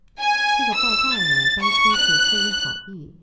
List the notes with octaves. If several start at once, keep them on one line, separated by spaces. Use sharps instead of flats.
G#5
E6
A6
C#6
F#6